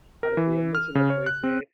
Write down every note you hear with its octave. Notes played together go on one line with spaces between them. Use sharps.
A#4
E3
F6
C#3
C#5
F#6
C4